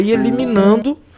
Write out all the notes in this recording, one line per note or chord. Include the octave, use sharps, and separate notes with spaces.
C3
E4
G#3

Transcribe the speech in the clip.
ir eliminando,